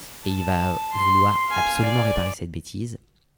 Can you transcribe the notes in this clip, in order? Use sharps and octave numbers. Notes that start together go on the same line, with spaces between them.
A5
C6
F5 G#5
D5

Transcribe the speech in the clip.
et il va vouloir absolument réparer cette bêtise.